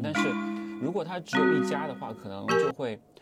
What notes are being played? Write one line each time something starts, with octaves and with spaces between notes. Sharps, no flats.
G#3 D4 E4 C6
G3 C4 F#4
F3 G4 A#4 G#5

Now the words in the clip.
但是，如果它只有一家的话，可能就会